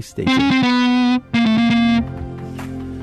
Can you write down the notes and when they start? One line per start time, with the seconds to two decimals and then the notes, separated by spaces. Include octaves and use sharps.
0.27 C4
0.39 C#4
0.51 C4
0.63 B3
1.34 A#3
1.46 A3
1.58 A#3
1.70 A#3